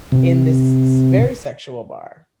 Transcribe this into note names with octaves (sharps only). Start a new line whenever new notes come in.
C3